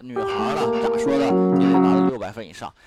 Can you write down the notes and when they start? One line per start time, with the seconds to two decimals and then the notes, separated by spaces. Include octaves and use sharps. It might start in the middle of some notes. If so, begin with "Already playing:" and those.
0.16 G4
0.39 A3
0.60 A#3
0.84 A#3
1.06 C#4
1.30 F#3
1.52 C#3
1.74 F#3